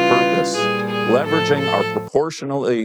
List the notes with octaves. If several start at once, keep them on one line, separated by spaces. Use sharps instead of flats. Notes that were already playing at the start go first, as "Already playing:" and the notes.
Already playing: C#3 E3 G3 F4
A#2 G3 G#4
G#4
A2 F3 A4
A4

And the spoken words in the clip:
purpose, leveraging our proportionally